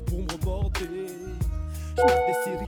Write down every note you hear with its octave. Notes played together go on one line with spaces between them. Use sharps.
B4 F#5 A5